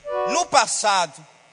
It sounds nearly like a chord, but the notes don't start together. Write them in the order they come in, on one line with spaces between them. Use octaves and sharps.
D5 B4 F#4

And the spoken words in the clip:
No passado,